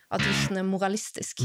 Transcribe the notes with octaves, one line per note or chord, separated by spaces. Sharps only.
C#2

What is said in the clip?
at jussen er moralistisk.